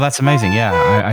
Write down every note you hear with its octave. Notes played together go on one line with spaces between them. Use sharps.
F4
A5
B4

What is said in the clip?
that's amazing. Yeah, I,